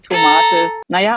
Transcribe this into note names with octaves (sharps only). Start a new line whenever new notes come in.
A4 A#5